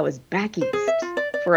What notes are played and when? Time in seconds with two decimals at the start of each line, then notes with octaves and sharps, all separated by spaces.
0.61 C5
0.73 G#4
0.88 E5
1.02 F4
1.17 D5
1.34 D5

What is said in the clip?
was back east for